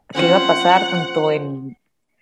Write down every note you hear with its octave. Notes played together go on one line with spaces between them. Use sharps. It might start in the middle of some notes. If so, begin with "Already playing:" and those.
F3 C4 C#4 F#5